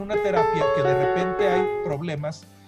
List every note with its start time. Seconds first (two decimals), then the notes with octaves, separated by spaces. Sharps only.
0.13 G#4
0.36 A4
0.61 C#5
0.85 F#4
1.03 F#4
1.21 F#4
1.39 G#4
1.52 F#4
1.57 G#4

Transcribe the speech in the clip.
una terapia que de repente hay problemas,